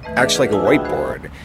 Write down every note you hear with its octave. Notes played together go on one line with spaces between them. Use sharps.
E3 A3 B4 D#5
D4 G#4 D5 E5 F#5 D6
D4 F4 G4 G#4 B4
D#5 F#5 G#5 A5 D#6 E6
F#4 G#4 E5 G5 B5
B3 F#4 G#4 C5 F5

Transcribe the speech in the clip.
acts like a whiteboard,